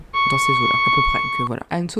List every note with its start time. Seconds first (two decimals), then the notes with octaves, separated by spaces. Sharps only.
0.14 C#6